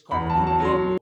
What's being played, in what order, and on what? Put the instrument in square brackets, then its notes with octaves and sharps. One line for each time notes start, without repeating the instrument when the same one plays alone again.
[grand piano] E2 B5
A5
F#3
A5
F#3
C6